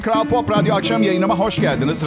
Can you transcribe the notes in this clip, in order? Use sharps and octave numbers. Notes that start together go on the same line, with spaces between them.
D4
D#3 F3 A3 C4 D4
E4 C#5
D#3 A3 B3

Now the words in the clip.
Kral Pop Radyo akşam yayınıma hoş geldiniz.